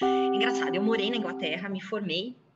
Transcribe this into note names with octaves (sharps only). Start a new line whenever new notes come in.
C4 G4 F#5